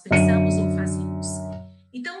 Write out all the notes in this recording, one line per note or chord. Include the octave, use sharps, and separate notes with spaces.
F#2 D3 C#7 D#7